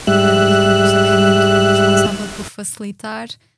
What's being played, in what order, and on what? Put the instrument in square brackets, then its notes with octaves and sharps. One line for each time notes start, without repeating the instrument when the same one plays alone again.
[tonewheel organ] G#2 G3 E5 F#6